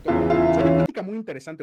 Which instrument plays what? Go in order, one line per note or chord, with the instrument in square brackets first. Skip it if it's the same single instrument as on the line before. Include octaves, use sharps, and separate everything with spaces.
[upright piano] E2 C#3 E3 F4
F4
E4
E2 C#3 E3 C#4